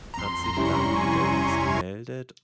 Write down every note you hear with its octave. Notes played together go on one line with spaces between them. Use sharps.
A#5
F2 C6
A#5
C3 G3 C#4 E4
C#6
C6
F2 G#5
C3 G3 C#4 E4